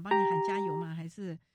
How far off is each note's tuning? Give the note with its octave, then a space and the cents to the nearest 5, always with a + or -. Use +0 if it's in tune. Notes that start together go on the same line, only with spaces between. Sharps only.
G4 +0 A#5 +0